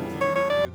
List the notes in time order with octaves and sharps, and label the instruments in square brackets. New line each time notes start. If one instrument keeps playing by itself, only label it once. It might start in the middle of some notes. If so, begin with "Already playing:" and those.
Already playing: [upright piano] F2 C#3 E3 G3 B3
[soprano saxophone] C#5
C#5
D5